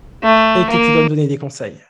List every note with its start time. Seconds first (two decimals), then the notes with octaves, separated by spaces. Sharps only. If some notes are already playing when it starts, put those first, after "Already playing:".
0.23 A3
0.70 A#3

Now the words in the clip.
et que tu dois me donner des conseils.